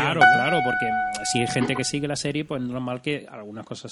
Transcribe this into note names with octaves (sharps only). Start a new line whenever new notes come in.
F#5 F#6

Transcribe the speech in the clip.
Claro, ¿no? claro, porque si hay gente que sigue la serie, pues es normal que algunas cosas